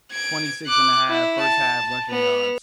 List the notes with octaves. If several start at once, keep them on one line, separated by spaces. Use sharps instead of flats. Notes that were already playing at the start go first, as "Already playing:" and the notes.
G#6 D7
D6 F#6
E4
A5
B3 F7